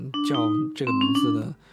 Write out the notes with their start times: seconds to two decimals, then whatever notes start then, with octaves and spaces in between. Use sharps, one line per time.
0.14 D4
0.34 D#4
0.87 C4
1.01 C#4
1.15 D4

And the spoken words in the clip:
叫这个名字的